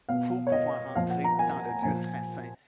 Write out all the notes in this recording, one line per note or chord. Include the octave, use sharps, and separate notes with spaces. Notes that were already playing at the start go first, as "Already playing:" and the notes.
B2 F5
C#5
D#5
A#2 F3 F5
F#5
A#5
G#5
A#2 F3 G#5